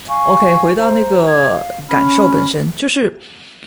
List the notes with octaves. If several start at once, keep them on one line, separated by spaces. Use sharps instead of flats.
F5 G#5 C#6
C5 A#5
G#6
F5
C#4 B5 F6